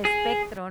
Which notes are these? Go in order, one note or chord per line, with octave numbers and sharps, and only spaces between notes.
G#4